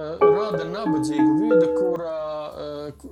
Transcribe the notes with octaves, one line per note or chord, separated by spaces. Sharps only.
G#4 C#5 G#5
C#5
D#4
D#4
B4